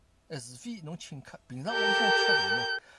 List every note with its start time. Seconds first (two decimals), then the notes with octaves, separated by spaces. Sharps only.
1.72 G4 A4 A#4 G6